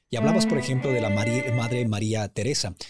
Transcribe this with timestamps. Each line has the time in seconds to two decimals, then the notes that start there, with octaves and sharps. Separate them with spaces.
0.18 A3
0.48 B3
0.79 D4